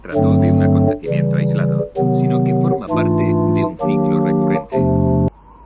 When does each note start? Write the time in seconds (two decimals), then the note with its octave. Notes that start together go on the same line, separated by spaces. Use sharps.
0.13 G2 D3 F#3 A3 C4
1.06 C#3 E3 G3
1.97 C3 D#3 F#3 B3
2.90 G#2 E3 A3 D4 F4
3.81 D#3 F#3 A#3 D4 G4
4.73 E2 C3 F3 A3 D4